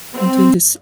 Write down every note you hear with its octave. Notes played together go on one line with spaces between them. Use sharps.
C4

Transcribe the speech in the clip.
Und wenn das